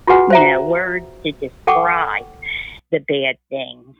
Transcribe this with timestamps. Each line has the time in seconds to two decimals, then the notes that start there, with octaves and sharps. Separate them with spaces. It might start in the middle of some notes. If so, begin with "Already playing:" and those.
0.07 F4 F#4 G#4 B4 F#5 G#5
0.30 C5 E5 A#5
1.67 A4 F#5 G5 C#6 D6